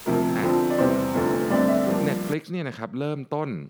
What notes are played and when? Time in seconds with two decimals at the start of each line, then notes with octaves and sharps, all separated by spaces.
0.06 D2 C3 F3 A#4
0.42 F2 D3 F3 C4
0.70 D5
0.78 E2 C3 G3 C5
1.14 F1 F2 D3 A3
1.50 G2 D3 A3 C4 D5
1.68 E5
1.86 G2 F3 A#3 G4